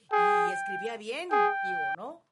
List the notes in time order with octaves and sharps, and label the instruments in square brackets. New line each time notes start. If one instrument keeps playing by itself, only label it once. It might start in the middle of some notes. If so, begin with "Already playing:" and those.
[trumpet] G#4 [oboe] G5
[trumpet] G#4 [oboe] G5